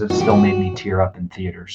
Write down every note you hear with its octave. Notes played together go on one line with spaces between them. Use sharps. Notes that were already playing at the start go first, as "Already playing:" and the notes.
F#4
G4
F#4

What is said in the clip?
It still made me tear up in theaters.